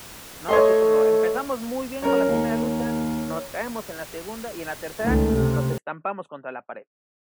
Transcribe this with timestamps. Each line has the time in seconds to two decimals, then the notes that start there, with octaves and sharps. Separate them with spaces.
0.48 A3 C#5 D#5 C6
2.02 F#2 A#4 C#5
2.28 D#2
4.99 C#2 D#3 A3
5.34 C3